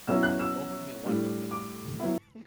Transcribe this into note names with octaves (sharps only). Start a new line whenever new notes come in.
B2 F#3 C#4 E4 E6
F#6
E6
A2 G3 D4
D6
F#3 B3 E4